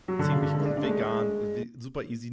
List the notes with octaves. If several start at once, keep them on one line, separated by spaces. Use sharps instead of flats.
F#3
D3
C#3
D3
G#3
D4
D4
A3
G#3
G#3